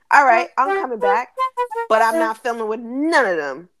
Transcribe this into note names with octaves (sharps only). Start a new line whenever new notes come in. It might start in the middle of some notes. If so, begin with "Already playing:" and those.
F4 F5
G4 G5
B4 B5
C5 C6
B4 B5
A5
A#4 A#5
A4 A5
E4 E5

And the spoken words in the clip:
All right, I'm coming back, but I'm not filming with none of them.